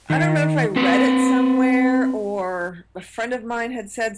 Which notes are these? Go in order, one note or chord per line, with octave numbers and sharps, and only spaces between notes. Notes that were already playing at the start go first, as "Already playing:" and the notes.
D#3
C4 B4